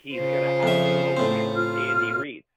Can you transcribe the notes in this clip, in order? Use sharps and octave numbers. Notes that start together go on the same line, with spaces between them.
C#3 F4 C5
F2 E5
A2 C4
F4 F6